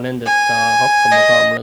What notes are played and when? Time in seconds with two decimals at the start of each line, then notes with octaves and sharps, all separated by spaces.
0.26 G#5
1.12 D#5